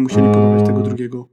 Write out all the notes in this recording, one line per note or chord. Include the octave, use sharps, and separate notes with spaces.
G#2